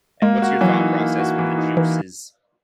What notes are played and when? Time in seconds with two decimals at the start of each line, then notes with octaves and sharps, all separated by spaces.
0.22 G#3 A#3
0.42 F#4
0.61 E3 F#3
0.80 D#4
1.00 A#3
1.19 F#4
1.39 E3
1.58 D#4
1.77 E3 A#3